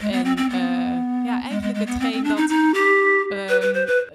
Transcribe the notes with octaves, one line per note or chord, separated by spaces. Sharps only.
G#3
B3
C4
C4
B3
G#3
G#3
G#3
B3
C4
C4
D4
D#4
D#4
G4
B4
B4
C5
B4